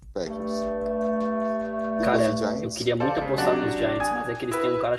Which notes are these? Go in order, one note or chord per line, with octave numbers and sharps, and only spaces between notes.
G2 A3
A4 C5 D5 F5
C#3
C3 F#3 D4 D5 F#5 F#6
G#5 D#6 G#6
E4 B4